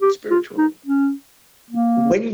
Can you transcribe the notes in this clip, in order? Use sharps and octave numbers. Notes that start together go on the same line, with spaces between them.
G4
F4
D#4
C#4
A#3